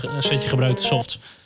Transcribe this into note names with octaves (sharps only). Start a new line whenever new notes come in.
A#4
G#3
G3
A#3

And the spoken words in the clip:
een setje gebruikte softs.